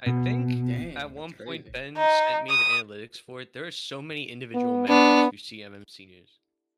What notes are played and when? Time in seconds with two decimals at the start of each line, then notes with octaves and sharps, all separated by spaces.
0.06 B2
1.98 D#4
2.50 D#6
4.54 B3
4.88 B3 D4